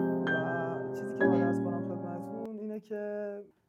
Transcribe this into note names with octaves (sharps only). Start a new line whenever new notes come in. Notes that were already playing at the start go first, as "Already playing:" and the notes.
Already playing: C3 F3 G#3 C4 G6
G6
A#2 G3 C#4 G#6